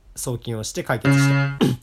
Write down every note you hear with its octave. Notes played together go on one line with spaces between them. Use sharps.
C#3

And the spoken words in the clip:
送金をして解決した。